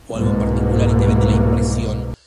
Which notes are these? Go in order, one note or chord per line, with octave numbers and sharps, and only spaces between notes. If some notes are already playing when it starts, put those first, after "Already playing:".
C2 G#2 B2 A#3